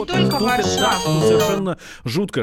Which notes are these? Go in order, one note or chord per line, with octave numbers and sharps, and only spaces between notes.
C2
D6
F#5
F#2
G5
A#4
D#3
A2
D#5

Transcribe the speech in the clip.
Не только топит Варшавку, так, что да. совершенно жутко.